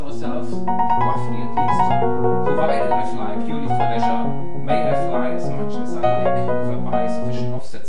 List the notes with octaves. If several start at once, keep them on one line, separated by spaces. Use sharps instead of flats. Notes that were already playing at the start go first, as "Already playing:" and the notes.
A#2
B3
A#2
F#3
A#3 F#5 A#5
F#5 A#5
A#3
F#5 A#5
B2 G#5 B5
B2
A#3
A#3
B2 F#5 A#5
F#3 G#5 B5
F#5 A#5
B2 F5 G#5
B3 F#4 A#4
B2
F#4 A#4
F#3
A#2 G#4 B4
G#3 B4 D#5
C#5 F5
A#2 B4 D#5
B3 F#5 A#5
A#2
G#3
A#3
A#3
B2 F#5
B2 F5 G#5
A#3
F#5 A#5
A#3
C#3
F3
C#3
A#3 D#5 F#5
C#3
C#5 F5
F3
B3 B4 D#5
F3
C#3
G#3
B3
F3
B2 D#5 F#5
F#3
C#5 F5
B2
B3 B4 D#5
B2
F#3
A#3 D#5 F#5
A#3
B2
B2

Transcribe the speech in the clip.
ourselves, roughly at least, provided I fly purely for leisure, May I fly as much as I like if I buy sufficient offset